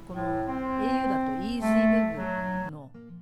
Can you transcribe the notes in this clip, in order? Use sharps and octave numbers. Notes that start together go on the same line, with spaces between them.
A2
C4
A3
F#3